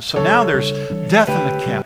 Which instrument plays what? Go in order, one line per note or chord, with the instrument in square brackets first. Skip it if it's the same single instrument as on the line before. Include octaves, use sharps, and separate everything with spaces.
[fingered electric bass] C#3 F#3 B3 D4 [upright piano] A4 C#5
[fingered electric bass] C#3 G3 D4
E3 G3 D4
[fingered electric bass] D3 A3 D4 [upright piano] G4 B4
[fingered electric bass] C#3 G3